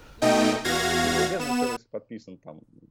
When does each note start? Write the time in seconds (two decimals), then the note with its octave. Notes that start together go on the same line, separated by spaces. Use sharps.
0.22 B2 A3 D#4 D#5 G5
0.64 E2 F#4 F5 G#6 A#6
1.39 B3 E7